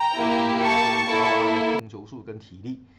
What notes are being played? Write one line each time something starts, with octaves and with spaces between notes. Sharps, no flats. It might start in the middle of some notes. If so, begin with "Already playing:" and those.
Already playing: G5 A#5
A#3 E4 G4
A5 C#6
A#3 E4 A4